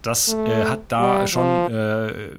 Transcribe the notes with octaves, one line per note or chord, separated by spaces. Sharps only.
A3
G3
F3